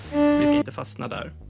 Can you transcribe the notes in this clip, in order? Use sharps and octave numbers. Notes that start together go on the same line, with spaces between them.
D4